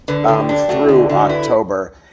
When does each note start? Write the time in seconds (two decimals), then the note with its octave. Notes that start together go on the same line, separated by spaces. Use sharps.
0.08 D3 B4
0.24 A4
0.28 D3
0.39 G4
0.49 D4 A4
0.69 A3 F#4
0.84 E4
0.89 D3
0.99 D4
1.09 D3 F#4
1.29 E4 B4